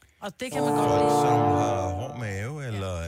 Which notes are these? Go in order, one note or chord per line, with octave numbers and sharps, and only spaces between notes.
A#2 D3